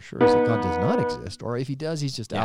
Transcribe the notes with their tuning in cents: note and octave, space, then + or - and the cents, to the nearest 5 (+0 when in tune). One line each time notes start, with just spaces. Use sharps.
B3 -25 D#4 +0